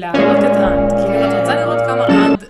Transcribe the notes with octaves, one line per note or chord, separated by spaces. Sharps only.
A#2 G#3 C#4
F#3 G#3 C#4 A4 E7